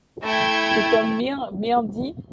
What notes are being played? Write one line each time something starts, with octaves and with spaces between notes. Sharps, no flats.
A3 E4 G5 G#6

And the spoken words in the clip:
C'est comme Mir, Mir dit,